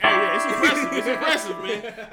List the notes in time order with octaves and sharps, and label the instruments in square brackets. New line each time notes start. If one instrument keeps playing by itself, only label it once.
[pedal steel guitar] D4 E4 G4 C#5